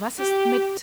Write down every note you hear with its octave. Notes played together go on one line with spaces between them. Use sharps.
G4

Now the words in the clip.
was ist mit